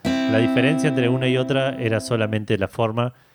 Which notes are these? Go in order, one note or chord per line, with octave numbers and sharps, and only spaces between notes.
C4 E4